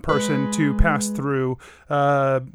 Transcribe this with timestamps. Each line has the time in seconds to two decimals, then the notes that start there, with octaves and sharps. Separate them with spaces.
0.09 G#3 B4